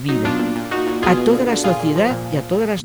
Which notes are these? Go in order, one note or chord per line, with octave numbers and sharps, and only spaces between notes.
F#3 D#4
B2 D4 F4
A#2
A#2
A#2 D#4 F#4
A#2
B2 F4 G#4
B2
D3
D3
A#2 F4 G#4
A#2
F3
A#2